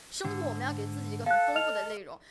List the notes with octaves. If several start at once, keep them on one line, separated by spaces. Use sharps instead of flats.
G#2 D3
A4 F5 F#6
D#5 F6 F7